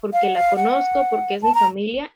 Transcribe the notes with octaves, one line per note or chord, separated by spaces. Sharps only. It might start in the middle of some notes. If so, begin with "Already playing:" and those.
F5
F#5
F5
F#5
A5
A#5